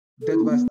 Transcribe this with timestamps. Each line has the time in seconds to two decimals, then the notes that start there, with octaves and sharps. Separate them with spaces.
0.22 A4
0.32 E4
0.41 A#3
0.50 B3